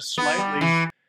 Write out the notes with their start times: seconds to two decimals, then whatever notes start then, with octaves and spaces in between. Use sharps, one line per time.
0.18 B3
0.38 G3
0.61 E3